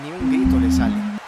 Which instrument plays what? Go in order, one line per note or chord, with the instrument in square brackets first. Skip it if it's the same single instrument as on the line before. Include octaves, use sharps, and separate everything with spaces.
[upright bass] E3 [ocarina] C4
[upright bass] D#2 F#3
G#3 A3